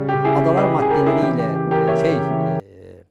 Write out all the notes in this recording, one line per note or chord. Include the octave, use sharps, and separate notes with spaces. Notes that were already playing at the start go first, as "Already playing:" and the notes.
Already playing: C#3 G3
G4
C#3
E4 G#4
C#4
G3 B4 D#5
C#3 G#4
G4 A#4
C#4
E4 G#4
E3 G4
G4
C#3
G4
E3 G4 A#4
A#3 C#5 E5
C#3
E3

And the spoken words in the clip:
adalar maddeleriyle e, şey e,